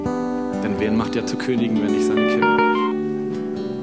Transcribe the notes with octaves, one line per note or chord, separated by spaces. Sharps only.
D5
A#4
A#4
C6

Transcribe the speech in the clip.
Denn wen macht er zu Königen, wenn nicht seine Kinder?